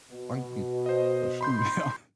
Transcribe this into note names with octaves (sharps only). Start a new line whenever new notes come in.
B2
C5 D#5
B5 C6 G6